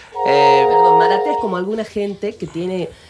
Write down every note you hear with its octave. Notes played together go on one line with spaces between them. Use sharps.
G#4 A#4 C5 F5 F#5 A#5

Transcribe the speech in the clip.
eh, Perdón, Maraté es como alguna gente que tiene,